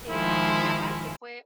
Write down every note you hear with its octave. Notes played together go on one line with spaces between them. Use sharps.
D#3 F3 G#3 E4